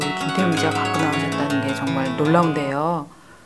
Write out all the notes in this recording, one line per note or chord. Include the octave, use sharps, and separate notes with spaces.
F#3 E5
C#4
F#5
G#2
G#2 F#5 G#5
F#3 E5
C#5
C#4 B4
E3 C#5
A3
A2
A2
E3
A3
D3
G#3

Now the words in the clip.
우리 김태훈 기자가 갖고 나오셨다는 게 정말 놀라운데요.